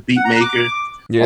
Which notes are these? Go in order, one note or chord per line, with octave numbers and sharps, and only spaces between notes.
F#5
A#5
F#6
D6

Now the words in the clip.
beat maker Yeah.